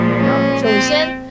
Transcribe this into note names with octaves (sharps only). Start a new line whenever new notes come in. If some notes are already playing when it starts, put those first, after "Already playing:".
Already playing: A#2 F3 G#3
C#4
C4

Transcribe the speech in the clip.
行。首先，